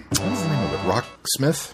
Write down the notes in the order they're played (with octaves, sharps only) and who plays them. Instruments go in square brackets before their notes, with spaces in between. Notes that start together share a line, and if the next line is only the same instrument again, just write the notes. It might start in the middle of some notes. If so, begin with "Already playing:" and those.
[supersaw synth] G2 [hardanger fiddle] C#5 E5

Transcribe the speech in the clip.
what is the name of it? Rocksmith?